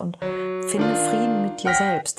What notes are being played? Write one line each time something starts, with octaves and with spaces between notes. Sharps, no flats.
F#3
D#3 D4 F4
F#5 G5 F6 A#6 B6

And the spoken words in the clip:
und finde Frieden mit dir selbst.